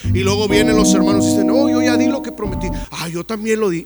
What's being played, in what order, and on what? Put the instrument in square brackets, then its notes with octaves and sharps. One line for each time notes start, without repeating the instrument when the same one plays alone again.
[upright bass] E2 G2
[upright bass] D#3 E3 [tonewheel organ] B3 D#4
[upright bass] F#3 G3
G#2
[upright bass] E1 F2 [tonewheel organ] D4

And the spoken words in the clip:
y luego vienen los hermanos y dicen, oh, yo ya di lo que prometí. Ah, yo también lo di.